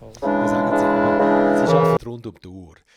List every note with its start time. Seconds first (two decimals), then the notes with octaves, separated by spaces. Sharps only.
0.22 C#3 E3 G#3 D4
0.70 C#3 E3 G#3 D4
1.18 C#3 E3 G#3 D4
1.65 F#2 C#3 E3